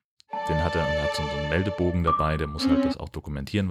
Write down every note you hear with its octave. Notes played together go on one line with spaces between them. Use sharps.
A4 D5 A5
D6
C4 C#4